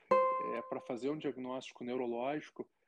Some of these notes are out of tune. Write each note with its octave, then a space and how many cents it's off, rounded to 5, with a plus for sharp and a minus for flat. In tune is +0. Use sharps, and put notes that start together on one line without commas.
C5 -10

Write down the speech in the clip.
é, para fazer um diagnóstico neurológico